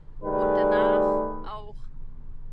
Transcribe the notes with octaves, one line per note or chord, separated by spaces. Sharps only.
D#3 G3 A3 G#4 B4